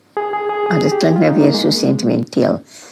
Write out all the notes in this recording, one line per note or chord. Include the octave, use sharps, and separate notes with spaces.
G#4
G#4
G#4
G#4
G4
F4
D#4
A#3
G#3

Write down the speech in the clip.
maar dat klinkt nou weer zo sentimenteel.